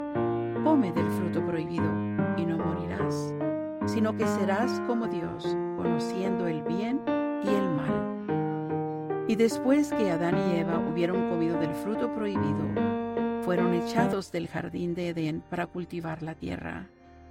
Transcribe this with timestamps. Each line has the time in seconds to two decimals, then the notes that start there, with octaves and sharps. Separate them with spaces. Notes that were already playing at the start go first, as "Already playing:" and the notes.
Already playing: D4
0.15 A#2
0.56 A#3
0.96 G#2
1.37 F3
1.78 G#2
2.19 G3
2.59 F2
3.00 D3
3.41 D#4
3.81 G#2
4.22 G#3
4.63 F4
5.03 F3
5.44 F3
5.85 A#3
6.25 A#3
6.66 A#3
7.07 D4
7.47 C4
7.88 G#3
8.28 D#3
8.70 D#3
9.10 G4
9.51 D4
9.92 D4
10.32 G3
10.72 A#3
11.14 A#3
11.54 D4
11.95 D4
12.35 G#2
12.77 A#3
13.17 A#3
13.57 A#3
13.98 G3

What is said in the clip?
come del fruto prohibido y no morirás, sino que serás como Dios, conociendo el bien y el mal. Y después que Adán y Eva hubieron comido del fruto prohibido, fueron echados del jardín de Edén para cultivar la tierra.